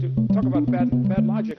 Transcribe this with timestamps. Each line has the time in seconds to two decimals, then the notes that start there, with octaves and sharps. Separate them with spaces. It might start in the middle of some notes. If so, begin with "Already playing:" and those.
Already playing: C3
0.17 B2 A3
0.30 G3
0.42 B2 C4
0.55 D4
0.67 C3 B3
0.80 B3
0.92 C3 B3
1.04 G3
1.17 D3 A3